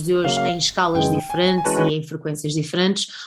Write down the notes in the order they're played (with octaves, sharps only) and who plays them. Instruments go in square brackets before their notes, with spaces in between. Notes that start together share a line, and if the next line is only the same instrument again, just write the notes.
[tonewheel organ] C#3 F#3 A#3 [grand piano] F5
[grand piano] F5
[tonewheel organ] F#2 C#3 E3 G#3 [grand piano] G5
[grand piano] G#5
G#5
G#5
[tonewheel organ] E3 G#3 C#4 F#4 B4 [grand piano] A5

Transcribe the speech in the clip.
de hoje em escalas diferentes e em frequências diferentes